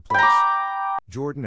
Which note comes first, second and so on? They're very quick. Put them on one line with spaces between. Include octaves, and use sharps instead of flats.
B5 G5 A#5 D6